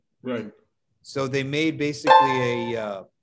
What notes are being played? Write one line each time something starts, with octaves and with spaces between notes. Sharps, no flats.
C5 A5